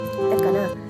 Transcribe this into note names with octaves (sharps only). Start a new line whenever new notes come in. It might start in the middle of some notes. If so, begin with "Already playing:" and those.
Already playing: C5
G4